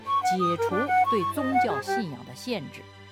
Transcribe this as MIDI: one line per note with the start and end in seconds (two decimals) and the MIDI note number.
0.05 0.17 85
0.22 0.33 78
0.39 0.53 87
0.57 0.68 70
0.69 0.83 62
0.87 1.02 78
1.04 1.16 85
1.17 1.29 85
1.35 1.54 75
1.54 1.64 78
1.68 1.79 68
1.86 1.97 67